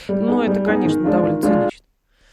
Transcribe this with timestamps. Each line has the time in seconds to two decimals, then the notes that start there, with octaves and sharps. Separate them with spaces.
0.09 G3
0.28 B3 D#4 G#4
0.47 G3
0.66 B3 D#4 G#4
0.85 D#3
1.04 G#3 D4 F4
1.23 D#3
1.43 G#3 D4 F4